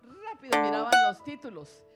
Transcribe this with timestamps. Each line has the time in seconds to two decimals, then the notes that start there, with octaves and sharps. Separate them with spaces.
0.52 D3
0.92 F#5